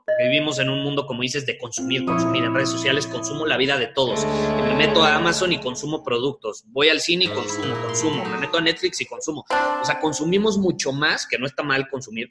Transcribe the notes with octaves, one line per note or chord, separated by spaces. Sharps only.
D#5
C4 F4 F5
A#2 F3 E4 C#5 D#5
D2 C#3 G#3 A3
G#2
E4
A#2
A#4
C6
A3
F#3
D#4
C4 D4